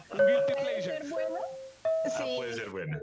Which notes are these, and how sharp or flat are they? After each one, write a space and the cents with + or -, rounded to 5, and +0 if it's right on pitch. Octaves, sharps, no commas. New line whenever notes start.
C#5 -5
C5 +25
E5 -35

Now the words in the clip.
Un guilty Puede pleasure. ser buena. Ah, Sí, puede ser buena.